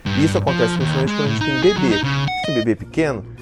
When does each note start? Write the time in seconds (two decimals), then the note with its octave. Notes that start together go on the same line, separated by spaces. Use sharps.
0.06 G2
0.48 F3
0.80 D#2
1.08 G#3
1.26 A2
1.41 D#4
1.63 G#4
1.76 F#3
1.91 D#4
2.03 C#3
2.28 F#5
2.44 D#5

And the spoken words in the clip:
E isso acontece principalmente quando a gente tem bebê. Quando a gente tem bebê pequeno,